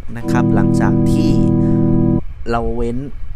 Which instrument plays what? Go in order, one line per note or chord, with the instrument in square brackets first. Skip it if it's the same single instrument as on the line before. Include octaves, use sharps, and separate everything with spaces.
[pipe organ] A#2 D#3 G3 B3 E4